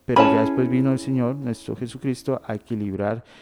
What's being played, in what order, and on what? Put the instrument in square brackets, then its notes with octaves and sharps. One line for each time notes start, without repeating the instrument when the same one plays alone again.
[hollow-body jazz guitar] C#4 G#4 B4 [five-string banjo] E4 C#5 A5 [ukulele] B5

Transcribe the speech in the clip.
pero ya después vino el Señor, nuestro Jesucristo, a equilibrar